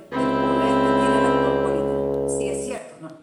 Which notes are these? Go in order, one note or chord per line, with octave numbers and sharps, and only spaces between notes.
C#2 C4 E4